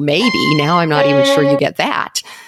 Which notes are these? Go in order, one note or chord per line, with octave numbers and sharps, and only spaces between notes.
C6
C#4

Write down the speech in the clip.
Maybe now i'm not even sure you get that